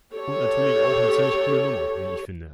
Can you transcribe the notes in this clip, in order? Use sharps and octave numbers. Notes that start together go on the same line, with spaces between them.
G4 A4 C#5